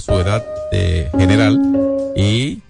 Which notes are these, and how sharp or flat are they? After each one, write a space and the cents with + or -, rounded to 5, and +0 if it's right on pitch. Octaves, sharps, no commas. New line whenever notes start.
D#5 -25
C#4 -5
C#5 -25